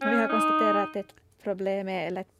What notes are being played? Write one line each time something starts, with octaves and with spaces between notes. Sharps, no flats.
C#4
D#4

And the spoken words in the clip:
Vi har konstaterat att ett problem är, eller